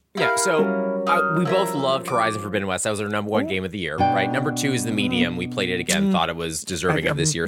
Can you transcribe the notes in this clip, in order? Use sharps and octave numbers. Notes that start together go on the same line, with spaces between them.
E4 G4 A#4 F5
F#3 G3 C#4
D#4 F6
F3 E4 A#4 E5
D6
B2 D4 G5